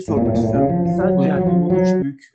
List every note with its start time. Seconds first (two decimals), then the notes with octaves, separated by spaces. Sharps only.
0.08 A2
0.17 A#2
0.26 A2
0.35 A#2
0.43 A2
0.54 C#3
0.69 F3
0.85 F3
1.01 F#3
1.36 F#3
1.47 F3
1.70 F#3